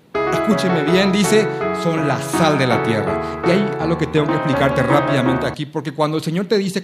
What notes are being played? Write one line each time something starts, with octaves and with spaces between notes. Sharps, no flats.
C#2 E4 G#4
F#4
E4 G#4
C#3 E3 C#4 E4
F#4 A4
C#2 E4 G#4
C#3 E3 F#4 A4
F#2 E4 G#4
C#3 E3
F#2 D#4 F#4
C#3 E3 F#4 A4
D#2 E4 G#4
C#3 E3 F#4 A4
D#2
C#3 E3
C4 D#4
D#2 C#4
C#4
C#3 E3 C4 D#4
C#4 E4
D#2 D#4 F#4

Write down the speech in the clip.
escúchenme bien, dice, son la sal de la tierra. Y hay algo que tengo que explicarte rápidamente aquí, porque cuando el Señor te dice